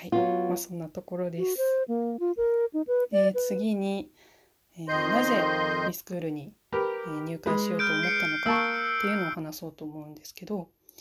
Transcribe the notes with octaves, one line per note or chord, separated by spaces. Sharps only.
F#3 B3 F4
F#4
C5
A#3
F4
A#4
D#4
B4
D5
B4
F2 D#3 D#5 C6 G6
G4 A#4 B4
G#3 B4
F6 G6 D7
C7 C#7
A#3 A5 C#6 E6